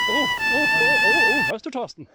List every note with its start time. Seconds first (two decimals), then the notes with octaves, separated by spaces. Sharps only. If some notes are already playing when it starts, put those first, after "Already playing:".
Already playing: B5
0.40 A5